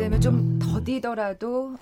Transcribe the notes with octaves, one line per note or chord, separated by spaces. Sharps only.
B2 E3